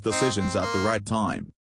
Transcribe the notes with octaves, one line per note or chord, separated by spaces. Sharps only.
C4 D#4
C4
A#3 C6